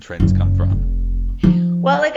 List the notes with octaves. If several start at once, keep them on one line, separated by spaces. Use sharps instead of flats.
F#1 F#2
F1
F3 D#4